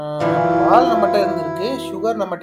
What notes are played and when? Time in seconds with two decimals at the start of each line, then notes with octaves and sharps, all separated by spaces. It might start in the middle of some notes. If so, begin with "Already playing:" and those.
0.20 F#2 E3 E4 F4 D5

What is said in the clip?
பால் நம்மகிட்ட இருந்திருக்கு. சுகர் நம்மகிட்ட